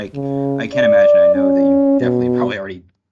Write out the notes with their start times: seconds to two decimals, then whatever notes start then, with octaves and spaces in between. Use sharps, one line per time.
0.14 C#3
0.74 D5
1.35 C#4
2.01 B2